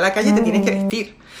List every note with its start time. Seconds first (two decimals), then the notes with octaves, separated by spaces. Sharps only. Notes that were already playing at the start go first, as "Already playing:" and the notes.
0.22 G#3
0.37 A#3
0.44 A3
0.52 G#3
0.59 G3